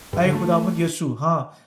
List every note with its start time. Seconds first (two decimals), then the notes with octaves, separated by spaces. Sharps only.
0.13 G2
0.24 D3
0.35 A3